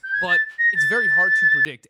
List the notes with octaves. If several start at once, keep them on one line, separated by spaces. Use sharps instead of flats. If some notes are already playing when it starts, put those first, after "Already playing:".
G6
G#6
A6
A#6
A6